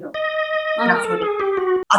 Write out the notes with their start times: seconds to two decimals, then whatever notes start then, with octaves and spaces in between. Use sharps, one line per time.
0.14 D#5
0.86 A#4
1.04 A4
1.22 G#4
1.40 G4
1.57 F#4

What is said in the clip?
rok Aha. na Floridě. A